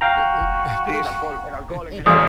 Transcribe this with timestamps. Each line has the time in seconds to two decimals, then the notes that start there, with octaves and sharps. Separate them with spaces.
0.01 F#4 F5 G5 A#5
2.06 A1 F2 D5 D#6